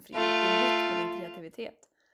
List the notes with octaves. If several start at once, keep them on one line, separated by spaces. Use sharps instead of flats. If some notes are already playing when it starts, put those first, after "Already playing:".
A3 F4